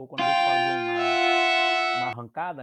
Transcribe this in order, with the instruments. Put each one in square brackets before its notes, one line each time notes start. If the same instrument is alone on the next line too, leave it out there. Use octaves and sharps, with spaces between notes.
[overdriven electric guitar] F4 [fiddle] G5
[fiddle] E5 F#5